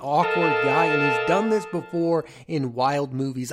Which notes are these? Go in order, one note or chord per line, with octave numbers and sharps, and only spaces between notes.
A4 A#4 D#5 F5 A5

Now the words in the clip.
awkward guy, and he's done this before in wild movies.